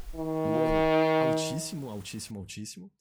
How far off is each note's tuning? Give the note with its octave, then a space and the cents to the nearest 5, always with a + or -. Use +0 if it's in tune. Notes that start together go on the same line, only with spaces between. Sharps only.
D#3 +35